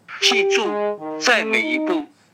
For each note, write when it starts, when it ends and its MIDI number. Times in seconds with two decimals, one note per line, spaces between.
0.22 0.58 67
0.61 0.90 56
0.98 1.22 51
1.32 1.58 57
1.63 1.98 63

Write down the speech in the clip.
记住，在每一步。